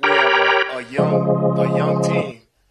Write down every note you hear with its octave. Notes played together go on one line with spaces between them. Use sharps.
G4 A#4 C#5 G5 A#5 B5
C#3 F3 G#3